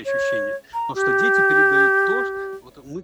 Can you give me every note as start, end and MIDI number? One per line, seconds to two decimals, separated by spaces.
0.05 0.55 73
0.74 0.93 82
0.95 2.55 67